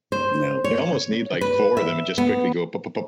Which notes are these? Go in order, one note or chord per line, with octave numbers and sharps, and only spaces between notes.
C5
C#5
B4
E5
B3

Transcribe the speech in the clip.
No, you almost need like four of them and just quickly go pop, pop, pop,